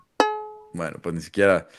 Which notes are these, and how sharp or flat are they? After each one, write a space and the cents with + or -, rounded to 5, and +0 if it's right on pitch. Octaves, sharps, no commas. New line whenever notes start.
G#4 +45